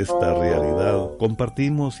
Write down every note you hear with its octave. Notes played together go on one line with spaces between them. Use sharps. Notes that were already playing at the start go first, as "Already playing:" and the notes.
F3
D2